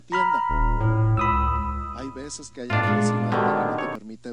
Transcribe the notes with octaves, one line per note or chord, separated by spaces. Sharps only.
A#5 B5 F6
D#1
A2
C#2 B5 D#6 E6
A2 D4 F4
A#2 G#3
B2 D3 D#3 C4 G4
C#5